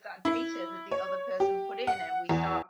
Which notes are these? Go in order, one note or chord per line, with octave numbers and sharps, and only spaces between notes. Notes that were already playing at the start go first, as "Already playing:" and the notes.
E4
C#5
G4
F#5
E2